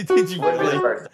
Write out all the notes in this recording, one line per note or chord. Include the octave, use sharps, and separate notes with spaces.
F#4
G#4
G4
F#4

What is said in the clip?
Did you Wouldn't be the first.